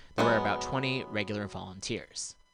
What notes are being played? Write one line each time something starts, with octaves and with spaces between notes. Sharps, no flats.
F#3 G#3 B3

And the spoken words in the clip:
There were about 20 regular volunteers.